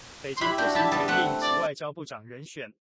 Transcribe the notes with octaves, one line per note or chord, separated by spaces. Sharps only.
C6
E4 G4 B5
D4 F#4 G5
E4 G4 A5
G3 B3 A5
A3 C4 F#5
D5